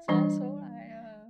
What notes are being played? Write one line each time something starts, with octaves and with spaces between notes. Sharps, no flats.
E3 G3 D4